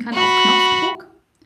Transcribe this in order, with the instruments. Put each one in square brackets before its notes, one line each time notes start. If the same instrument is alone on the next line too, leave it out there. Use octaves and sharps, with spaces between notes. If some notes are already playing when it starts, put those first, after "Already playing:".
[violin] F#4 B5